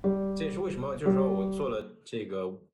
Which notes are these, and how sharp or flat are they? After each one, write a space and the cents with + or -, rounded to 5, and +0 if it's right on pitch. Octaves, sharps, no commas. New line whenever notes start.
G3 -10
G3 -25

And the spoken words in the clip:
这也是为什么就是说我做了这个